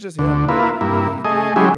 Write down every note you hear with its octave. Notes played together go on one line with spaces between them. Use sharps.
D2 D3
A#3 E4 F4 B4
G2 A#3 E4
A3 G#4 D#5
F#3 G#3 C#4 E4 G4 G#4